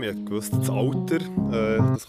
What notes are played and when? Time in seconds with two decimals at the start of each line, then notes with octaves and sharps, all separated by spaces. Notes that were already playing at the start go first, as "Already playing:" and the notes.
Already playing: D#4
0.10 G#3
0.52 C3
0.94 F#3
1.37 C#2
1.79 C3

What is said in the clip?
man hat gewusst, das Alter, äh, das